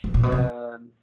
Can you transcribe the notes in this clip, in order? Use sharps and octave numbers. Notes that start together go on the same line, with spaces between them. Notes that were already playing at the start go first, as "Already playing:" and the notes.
G#2
A#2
B2
C3